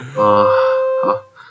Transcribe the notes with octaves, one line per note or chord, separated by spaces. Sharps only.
C5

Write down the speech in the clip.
啊。好，